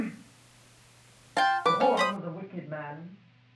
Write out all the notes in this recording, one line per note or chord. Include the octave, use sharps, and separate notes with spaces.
F4 F5 G5 A5
B4 D6
A3 C#4
C5 B5 D#6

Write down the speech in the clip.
Jehoram was a wicked man.